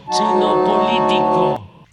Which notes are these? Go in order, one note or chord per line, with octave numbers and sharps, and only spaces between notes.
D2 F#3 D#4 F#4 A5